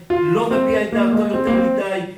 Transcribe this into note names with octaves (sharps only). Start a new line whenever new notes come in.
F4
C4
A#3
G#3
C4
A#3
C4